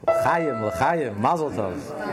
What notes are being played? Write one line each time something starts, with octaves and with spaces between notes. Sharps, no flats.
E5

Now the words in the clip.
L'chaim, l'chaim, mazel tov.